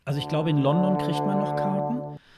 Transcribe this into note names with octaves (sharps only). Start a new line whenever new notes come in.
D2 D3